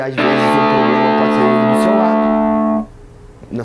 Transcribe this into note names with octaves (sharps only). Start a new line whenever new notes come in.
A3 D4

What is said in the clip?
às vezes o problema pode ser resolvido do seu lado, na